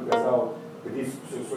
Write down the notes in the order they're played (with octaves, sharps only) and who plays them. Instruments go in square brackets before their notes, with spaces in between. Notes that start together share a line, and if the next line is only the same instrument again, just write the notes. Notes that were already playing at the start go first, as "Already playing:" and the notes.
[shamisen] A#3